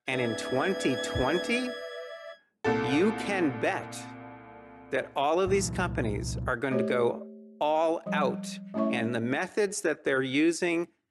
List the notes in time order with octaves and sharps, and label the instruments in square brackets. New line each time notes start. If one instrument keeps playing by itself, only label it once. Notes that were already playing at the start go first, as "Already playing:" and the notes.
[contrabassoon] D1 [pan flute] B4 [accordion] D5 E5 [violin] G#6
[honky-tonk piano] C2 A#2 A4
[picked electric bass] C2 A#2 E3 F#3
[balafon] A3 G4 C5 C#5
F3 G3
A3 C#4 E4 C#5 E5 C#6